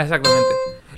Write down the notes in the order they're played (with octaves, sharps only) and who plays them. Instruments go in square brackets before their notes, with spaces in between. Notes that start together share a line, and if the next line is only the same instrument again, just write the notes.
[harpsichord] C5